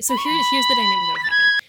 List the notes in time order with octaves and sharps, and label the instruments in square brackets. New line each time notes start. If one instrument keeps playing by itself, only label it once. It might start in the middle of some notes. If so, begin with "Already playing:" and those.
[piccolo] B5
C#6
B5
B6
A6
G#6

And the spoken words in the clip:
So here's here's the dynamic that would happen.